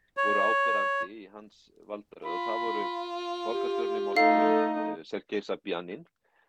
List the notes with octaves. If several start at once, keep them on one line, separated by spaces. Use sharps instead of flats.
C#5
F4 B5
G4
A3 D#4 A4 F5